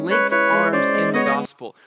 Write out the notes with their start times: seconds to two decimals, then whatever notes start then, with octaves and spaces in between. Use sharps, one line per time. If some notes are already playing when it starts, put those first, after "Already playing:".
Already playing: G#3 C#4 E4
0.11 G#3 B4 C#5
0.31 E4 B4 C#5
0.52 G#3
0.72 C#4 C5 D5
0.94 G#3
1.13 B3 C#5 D#5
1.25 D#5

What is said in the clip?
link arms in the gospel,